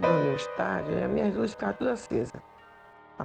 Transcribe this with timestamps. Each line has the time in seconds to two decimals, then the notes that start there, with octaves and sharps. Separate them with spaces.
0.03 B4 C5 D5 D#5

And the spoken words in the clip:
dormimos tarde, né? minhas luzes ficavam todas acesas. A